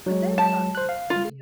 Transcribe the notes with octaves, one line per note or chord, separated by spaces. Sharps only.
F#3 G#3
A5
C5 F#6
F5
F4